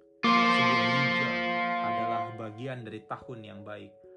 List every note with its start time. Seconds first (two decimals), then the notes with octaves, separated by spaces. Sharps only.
0.24 A#3 F4 C5 D6